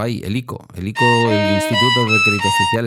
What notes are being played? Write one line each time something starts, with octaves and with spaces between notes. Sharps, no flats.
A#5
D#4
B5
E6
A#5